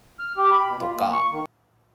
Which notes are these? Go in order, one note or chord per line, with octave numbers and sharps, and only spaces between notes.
F6
G4
B5
B2
F4
A#3
C#6
D#3